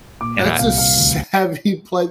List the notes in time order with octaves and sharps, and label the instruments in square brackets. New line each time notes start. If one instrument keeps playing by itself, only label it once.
[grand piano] A#2 D6
A#2
C2 F5
C2 F5
D2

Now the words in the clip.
And That's I, a savvy play.